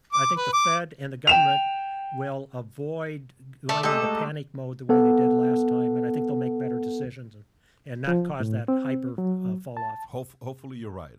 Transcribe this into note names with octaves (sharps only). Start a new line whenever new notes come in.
D6
B4
D6
G5 E7 F7
A3 D5
G#3 A3 D#4 G4 A4
B3 A4 F#5
F3
A2
C4
F#3
A5